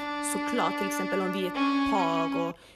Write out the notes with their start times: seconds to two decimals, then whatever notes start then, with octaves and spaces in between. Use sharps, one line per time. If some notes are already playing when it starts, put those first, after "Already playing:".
Already playing: D4
1.54 C#4
1.97 C#4